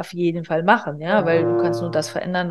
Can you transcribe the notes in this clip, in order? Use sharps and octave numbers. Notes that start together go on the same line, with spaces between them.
F#3
D3
A#2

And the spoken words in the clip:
auf jeden Fall machen, ja, weil du kannst nur das verändern,